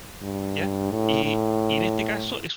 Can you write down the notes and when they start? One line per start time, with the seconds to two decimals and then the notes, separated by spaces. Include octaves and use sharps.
0.22 G2
0.91 A2
1.24 A2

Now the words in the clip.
¿ya? Y, y en este caso es